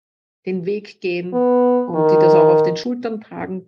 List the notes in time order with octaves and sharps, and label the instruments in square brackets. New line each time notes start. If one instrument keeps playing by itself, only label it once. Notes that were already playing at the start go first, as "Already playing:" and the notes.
[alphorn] B3
D#3